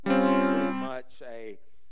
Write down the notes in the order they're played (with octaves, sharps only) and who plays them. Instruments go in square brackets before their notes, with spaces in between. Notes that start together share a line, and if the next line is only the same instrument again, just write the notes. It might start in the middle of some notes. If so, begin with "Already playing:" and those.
[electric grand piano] G3 C4 [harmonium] C#4 F4